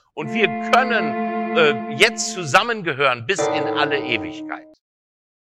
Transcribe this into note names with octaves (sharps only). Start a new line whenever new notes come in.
A3 F4
A2 D3 D#3 D#4 D5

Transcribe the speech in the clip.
Und wir können äh, jetzt zusammengehören bis in alle Ewigkeit.